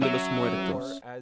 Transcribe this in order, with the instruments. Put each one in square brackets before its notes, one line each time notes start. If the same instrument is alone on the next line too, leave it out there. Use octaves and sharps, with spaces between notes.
[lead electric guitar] F#3 [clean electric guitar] C#4 E5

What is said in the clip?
de los muertos.